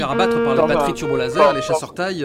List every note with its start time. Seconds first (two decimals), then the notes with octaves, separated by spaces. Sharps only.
0.11 A#3
0.63 A#3
1.01 A#4
1.34 D#5